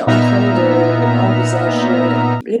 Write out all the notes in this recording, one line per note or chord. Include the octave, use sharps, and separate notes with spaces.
A#2 B3 D#4 E5 A#5 F6